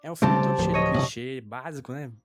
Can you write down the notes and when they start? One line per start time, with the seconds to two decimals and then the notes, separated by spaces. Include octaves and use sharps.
0.22 C#3 G3 A3 C4 G4 A5
0.58 D1 F3
0.74 C#5 D#5
0.94 A2 C3